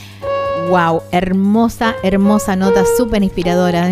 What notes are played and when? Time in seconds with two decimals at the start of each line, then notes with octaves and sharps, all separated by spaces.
0.23 C#5
1.84 C5
2.25 C#5
2.64 A#4
3.45 G#4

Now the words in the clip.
Wow, hermosa, hermosa nota, súper inspiradora.